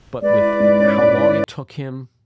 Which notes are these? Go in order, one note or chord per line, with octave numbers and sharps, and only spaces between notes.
G#3 B4 D5
E4
G#2
C#4
G#2
E4